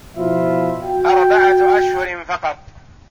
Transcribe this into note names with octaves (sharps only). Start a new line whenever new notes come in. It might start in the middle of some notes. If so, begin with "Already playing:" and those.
B2 F3 E4 F4 E5
F#4 G5